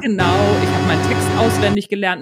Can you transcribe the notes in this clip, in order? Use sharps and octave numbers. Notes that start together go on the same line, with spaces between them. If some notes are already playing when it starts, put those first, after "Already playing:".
G2 C#3 F#4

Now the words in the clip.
genau, ich habe meinen Text auswendig gelernt.